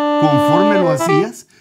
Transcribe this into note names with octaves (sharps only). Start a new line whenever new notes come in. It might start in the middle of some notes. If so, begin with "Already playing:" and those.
Already playing: D4
D4
C4
E4
G4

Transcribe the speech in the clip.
conforme lo hacías